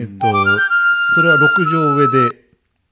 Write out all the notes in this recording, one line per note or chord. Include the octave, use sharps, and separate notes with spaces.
G5
D6
F6
G6
F6
E6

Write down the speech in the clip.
えっとそれは6畳上で